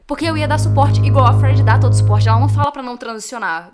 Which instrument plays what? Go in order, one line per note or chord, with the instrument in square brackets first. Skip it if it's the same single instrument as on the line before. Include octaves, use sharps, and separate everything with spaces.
[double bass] G#1 G#2